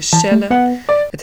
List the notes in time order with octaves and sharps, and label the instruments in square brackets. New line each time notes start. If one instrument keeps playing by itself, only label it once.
[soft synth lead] E3 [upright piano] A5
[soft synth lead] A3
[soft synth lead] B3 [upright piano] F#5
[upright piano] D5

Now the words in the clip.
cellen. Het